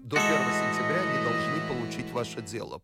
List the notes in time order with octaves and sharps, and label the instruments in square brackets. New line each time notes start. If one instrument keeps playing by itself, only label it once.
[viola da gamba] A2 E3 E4 [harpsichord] G#3 E5 [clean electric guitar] F#4 A4 [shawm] D#5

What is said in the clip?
До 1 сентября не должны получить ваше дело.